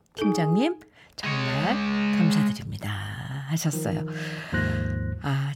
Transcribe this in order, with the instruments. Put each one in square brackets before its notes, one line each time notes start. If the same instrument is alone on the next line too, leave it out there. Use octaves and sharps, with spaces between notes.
[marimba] D#4 A4 [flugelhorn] G#4
[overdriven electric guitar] G#3 C#5
[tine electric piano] D#3 F3
D#2 G#2 F3 C5 F#6 A#6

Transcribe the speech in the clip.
팀장님, 정말 감사드립니다. 하셨어요. 아,